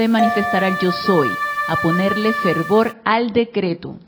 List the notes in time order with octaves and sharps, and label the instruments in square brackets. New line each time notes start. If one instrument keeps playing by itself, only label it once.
[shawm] D5 [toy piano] F5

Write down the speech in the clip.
de manifestar al yo soy, a ponerle fervor al decreto.